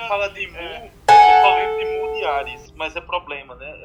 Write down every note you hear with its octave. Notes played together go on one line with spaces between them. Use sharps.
A4 F#5 G#5